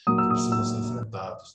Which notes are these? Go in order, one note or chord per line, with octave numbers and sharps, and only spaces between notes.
A#2 F#3 A#3 D#6
E6
D#6
E6